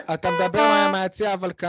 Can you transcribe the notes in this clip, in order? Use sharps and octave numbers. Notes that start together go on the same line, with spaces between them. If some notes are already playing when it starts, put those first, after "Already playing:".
B4
D4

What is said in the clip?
אתה- אתה מדבר מה- מהיציע, אבל